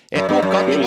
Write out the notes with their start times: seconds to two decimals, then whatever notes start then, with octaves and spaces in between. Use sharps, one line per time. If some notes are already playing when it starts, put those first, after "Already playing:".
0.15 F#2
0.29 G2
0.42 F#2